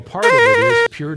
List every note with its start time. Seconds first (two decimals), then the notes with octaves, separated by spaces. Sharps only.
0.23 A#4
0.30 C5
0.39 A#4
0.46 C5
0.55 A#4
0.62 C5
0.70 A#4